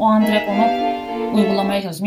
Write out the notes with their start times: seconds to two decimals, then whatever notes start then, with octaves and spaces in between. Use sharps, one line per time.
0.20 A#3 D#4 G#4 E5
0.49 B3 D4 G4 F5
0.78 D4 F4 A4
1.06 A#3 D4 F4 A4
1.36 C#4 F4 A4 E5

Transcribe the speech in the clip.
O an direkt onu uygulamaya çalıştım.